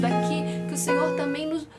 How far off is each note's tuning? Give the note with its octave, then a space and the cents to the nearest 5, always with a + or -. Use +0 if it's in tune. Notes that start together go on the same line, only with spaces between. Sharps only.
G#4 +20 D#5 +10 G#5 -5
C#4 +0 B4 +0